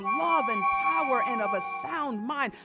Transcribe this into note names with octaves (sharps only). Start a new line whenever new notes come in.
G5 C#6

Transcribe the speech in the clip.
love and power and of a sound mind.